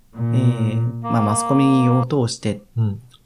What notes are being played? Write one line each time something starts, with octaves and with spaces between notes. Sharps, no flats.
A#2
A#3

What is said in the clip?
えーまあ、マスコミを通して、うん。